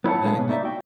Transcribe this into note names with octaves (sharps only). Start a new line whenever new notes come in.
B3 E4 C#5 F#5 A5
G#3 D4 G#4 B4 C#5 F5
B2 B3
A3 D#4 D5 E5
F#4 G5